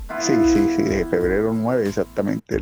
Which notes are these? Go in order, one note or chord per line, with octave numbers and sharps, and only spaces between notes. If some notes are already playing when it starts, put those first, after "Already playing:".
E3 B3 E4 F4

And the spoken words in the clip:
sí, sí, sí, de febrero 9 exactamente,